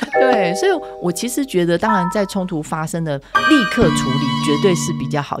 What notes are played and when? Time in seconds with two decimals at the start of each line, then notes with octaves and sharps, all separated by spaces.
0.12 G4 B4 D#5 G5 A6 C#7
1.87 A#5 B5 E6 A6
3.35 D#5 D6 F#6 G6
3.81 D3 A#3 D4 B5 C#6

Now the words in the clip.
对，所以我其实觉得，当然在冲突发生的立刻处理绝对是比较好。